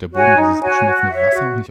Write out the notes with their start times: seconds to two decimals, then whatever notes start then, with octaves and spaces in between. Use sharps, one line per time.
0.12 F#4 C#5 G#5
0.37 D#4
0.61 F#4 C#5 G#5
0.85 F#4
1.10 C#5 E5
1.33 F#4